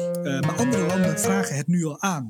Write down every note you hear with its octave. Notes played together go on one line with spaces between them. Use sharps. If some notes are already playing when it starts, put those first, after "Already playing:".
Already playing: F3
D#3
C#3
D#3
F#3
G#3
A#3